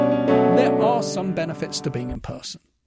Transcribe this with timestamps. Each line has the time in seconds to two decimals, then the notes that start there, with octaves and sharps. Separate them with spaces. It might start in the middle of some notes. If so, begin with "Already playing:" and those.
Already playing: B2 G3 C#4 D4
0.11 C#4
0.28 B2 F#3 A3 C#4
0.53 D4
0.79 D3 G3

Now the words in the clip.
there are some benefits to being in person.